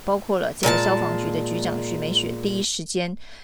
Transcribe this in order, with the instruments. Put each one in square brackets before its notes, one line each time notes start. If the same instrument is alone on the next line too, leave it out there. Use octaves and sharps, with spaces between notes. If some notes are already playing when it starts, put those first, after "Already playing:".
[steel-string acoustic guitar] A#2 G#3 G#5 A5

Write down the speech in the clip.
包括了这个消防局的局长徐美雪第一时间